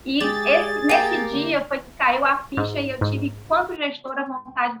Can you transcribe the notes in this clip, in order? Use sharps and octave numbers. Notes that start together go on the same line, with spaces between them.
G#3 G4 G#4 A6
A#3 G4 G5 G#5
D3
G#2
G#2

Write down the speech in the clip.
E esse, nesse dia foi que caiu a ficha e eu tive, quanto gestora, vontade